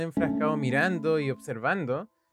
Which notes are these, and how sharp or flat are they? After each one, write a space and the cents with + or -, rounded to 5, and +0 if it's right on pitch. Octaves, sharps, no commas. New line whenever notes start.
A3 +0 C#4 +0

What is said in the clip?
enfrascado mirando y observando